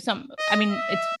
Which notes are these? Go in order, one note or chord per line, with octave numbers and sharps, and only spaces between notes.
D#5
E5